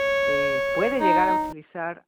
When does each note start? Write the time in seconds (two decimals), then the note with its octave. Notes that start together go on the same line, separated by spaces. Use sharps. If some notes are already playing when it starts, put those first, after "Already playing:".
Already playing: C#5
1.00 D#4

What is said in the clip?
eh, puede llegar a utilizar